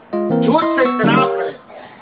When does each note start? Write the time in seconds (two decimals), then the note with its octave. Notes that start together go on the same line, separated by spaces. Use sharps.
0.13 G#3 F4 D#5
0.30 E3 A#3 C4 A#4
0.62 E4 D#5 C6
0.85 B3 C#6 E6
1.04 D3 F#3 G3 A#3 C#4 D#4
1.17 G4 A#4 C#5 F5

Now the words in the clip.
جھوٹ سے اجتناب کرے۔